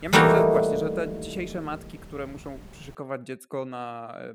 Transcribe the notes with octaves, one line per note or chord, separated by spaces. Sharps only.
E3 G3 A3 A#3 D#4 F#4